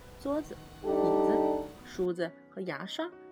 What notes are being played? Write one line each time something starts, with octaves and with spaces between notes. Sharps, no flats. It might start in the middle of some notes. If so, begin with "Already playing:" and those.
G3 D4 D#4 G4 A4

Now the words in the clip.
桌子、椅子、梳子和牙刷，